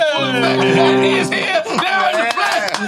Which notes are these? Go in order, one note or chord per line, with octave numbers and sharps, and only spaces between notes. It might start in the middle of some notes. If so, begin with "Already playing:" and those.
C3 G3